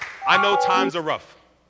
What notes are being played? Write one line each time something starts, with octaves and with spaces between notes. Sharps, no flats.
G5 D6
G#5 C#6 F6
B4 C#5 G5 G#5
A#3 C#4 G4